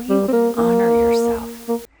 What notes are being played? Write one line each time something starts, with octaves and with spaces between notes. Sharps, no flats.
G3
C4
A#3
A#3
A#3